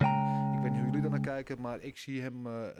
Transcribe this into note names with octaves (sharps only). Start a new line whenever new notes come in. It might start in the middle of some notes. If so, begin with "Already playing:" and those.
C#3 G#3 G5 A#5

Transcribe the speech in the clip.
En ik weet niet hoe jullie daar naar kijken, maar ik zie hem